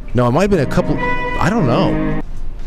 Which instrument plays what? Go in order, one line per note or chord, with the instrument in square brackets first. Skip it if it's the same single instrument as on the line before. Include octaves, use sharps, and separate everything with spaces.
[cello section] C3 D#3 F#3 B3 D#4
B4
D#3 G#3 C4 D#4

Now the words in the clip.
No, it might have been a couple. I don't know.